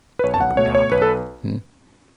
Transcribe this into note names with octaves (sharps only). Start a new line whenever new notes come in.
B4
B1 C#5
A5
F#5
B2 A3 C#5
C#5
B1 B4
A4